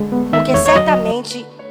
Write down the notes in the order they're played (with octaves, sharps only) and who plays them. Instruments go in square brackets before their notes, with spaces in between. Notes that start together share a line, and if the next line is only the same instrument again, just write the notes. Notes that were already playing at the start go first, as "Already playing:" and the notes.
Already playing: [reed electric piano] G#3
B3
D#3 E5
E2 C#5
C#5
F#3 D#5